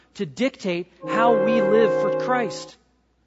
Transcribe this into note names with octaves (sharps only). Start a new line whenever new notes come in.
D#3 C4 C#4 F#4 C5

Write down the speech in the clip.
to dictate how we live for Christ.